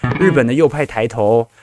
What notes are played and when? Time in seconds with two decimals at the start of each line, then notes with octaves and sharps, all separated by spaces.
0.04 B2
0.09 G2
0.15 C#3
0.20 E3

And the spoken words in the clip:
日本的右派抬头，